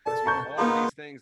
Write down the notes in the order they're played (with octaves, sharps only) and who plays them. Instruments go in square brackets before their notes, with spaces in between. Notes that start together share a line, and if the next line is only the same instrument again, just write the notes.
[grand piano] A4 D5 [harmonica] A5
[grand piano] A#5 C#6 G6
[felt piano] A#3 G#4 [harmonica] B3 D#4 F4